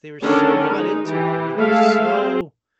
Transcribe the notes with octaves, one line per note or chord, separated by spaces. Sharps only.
D3 D#3 C#4 D4 A4 A#4
G#3 D#4
E3 G4
G#3 A3 A4 E5 F5
C4 G#4 C5